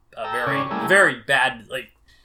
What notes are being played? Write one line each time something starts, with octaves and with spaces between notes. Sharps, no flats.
A4 G5 A#5 E6
C#3 C#4 D5
G3 A3 A#3 E4 G#4
D6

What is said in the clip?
a very very bad like